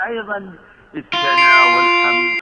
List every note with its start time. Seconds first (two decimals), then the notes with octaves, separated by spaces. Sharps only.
1.13 F4
1.38 C7 D7 F7